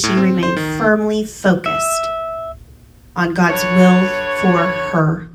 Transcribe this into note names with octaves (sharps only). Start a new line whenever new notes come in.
A2
C4
C5
D#3
E5
D3 B4 C#5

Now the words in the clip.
she remained firmly focused on God's will for her